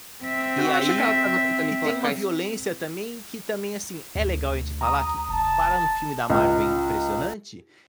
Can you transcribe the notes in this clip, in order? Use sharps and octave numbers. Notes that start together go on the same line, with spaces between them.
C4 E5
D2
A#5 D#6
F1 A5
C#2